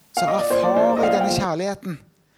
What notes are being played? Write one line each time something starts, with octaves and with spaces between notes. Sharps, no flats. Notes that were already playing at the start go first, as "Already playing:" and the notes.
F5
D#5
D5
A#2 C5
D5
A#1 C5
D5
D#5
A#1 F5
F5
G5
F3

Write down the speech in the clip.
Så erfarer jeg denne kjærligheten.